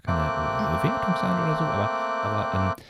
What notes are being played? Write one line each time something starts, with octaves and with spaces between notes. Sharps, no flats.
A3 A#3 C4 G5 D6 F#6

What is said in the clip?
keine äh, mhm. Wertung sein oder so, aber, aber ähm,